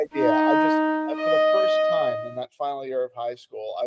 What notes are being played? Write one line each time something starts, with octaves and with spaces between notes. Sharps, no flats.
D#4
D#5